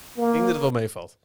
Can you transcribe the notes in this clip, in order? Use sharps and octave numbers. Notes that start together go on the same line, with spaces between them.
A#3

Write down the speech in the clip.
Ik denk dat het wel meevalt.